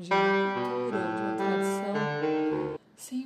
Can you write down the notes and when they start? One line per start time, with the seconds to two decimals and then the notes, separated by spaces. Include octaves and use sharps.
0.11 G3
0.56 B2
0.92 A2
1.39 G3
1.95 D3
2.21 D#3
2.51 D2